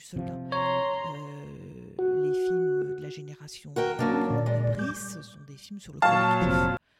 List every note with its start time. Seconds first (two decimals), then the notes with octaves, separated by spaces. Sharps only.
0.16 C3 F3
0.52 C#5 A#5 C6
1.99 F#4
3.76 F#4 A#4 G5
3.99 C3 F#3 A#3 D4
4.12 C#4 A5
4.30 A#2 D5
4.46 G#3
4.79 G3 D6 G6
6.02 A#2 F#3 C#5 F5 A5
6.42 F1 C3 F3